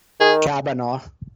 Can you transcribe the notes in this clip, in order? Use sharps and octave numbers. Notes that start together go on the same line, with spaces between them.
D#3 G#4